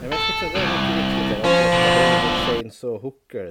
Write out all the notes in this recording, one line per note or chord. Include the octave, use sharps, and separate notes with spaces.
A4
C2 F#2
F3 C#4
B2 D3